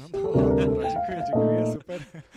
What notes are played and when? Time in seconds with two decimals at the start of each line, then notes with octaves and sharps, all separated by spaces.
0.14 G4
0.24 A4
0.34 D2 C3 G3 D4 A#4
0.44 A4
0.50 A#4
0.67 A4
0.84 G5
0.96 F5
1.09 F5
1.20 F5
1.33 A#2 A3 D#4 D#5